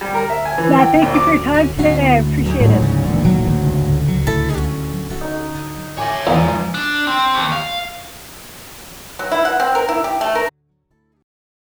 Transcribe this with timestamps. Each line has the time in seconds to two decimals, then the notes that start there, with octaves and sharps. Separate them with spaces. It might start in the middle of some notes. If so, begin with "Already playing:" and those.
0.01 G3
0.14 A#4
0.30 E5
0.45 G#5
0.58 E3
0.79 G5
1.02 A#1
1.14 D6
2.65 G#2 F#3
3.10 A#2 D#3 E3
3.63 C#2
5.21 D#4
5.98 C#5 E5 G#5 C6 D6
6.27 E2 G#2 F3 A#5
6.74 D4
7.07 C4
7.34 D#2
7.52 F5
9.19 F#3
9.31 E4
9.45 F#5
9.60 C4
9.75 A#4
9.89 E4
10.04 G4
10.21 A3
10.35 A#4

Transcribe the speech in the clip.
Matt, thank you for your time today. I appreciate it.